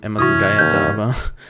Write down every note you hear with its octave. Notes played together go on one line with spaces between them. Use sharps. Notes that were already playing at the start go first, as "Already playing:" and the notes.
G2 C3 E3 C#4 E4 F#4 D#6
D#2 G6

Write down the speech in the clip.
Amazon geiert da, aber